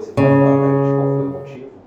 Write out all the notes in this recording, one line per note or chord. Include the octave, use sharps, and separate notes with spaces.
C#3